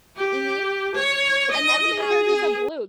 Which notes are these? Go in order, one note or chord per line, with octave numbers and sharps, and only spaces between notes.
G4
C#5
D#5
G#4